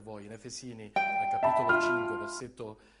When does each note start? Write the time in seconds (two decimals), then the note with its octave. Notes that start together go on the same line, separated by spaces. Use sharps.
0.96 G5
1.43 E5 A5 B5
1.69 F4 F6